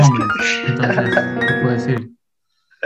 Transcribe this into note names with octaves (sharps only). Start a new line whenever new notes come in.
B5
D6
D#6
F6
A#3 F#6
B2
F#3
A#6
B2 G#6
A#3
A#6
G#6
B2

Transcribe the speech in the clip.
es que- nombres. Entonces, se puede decir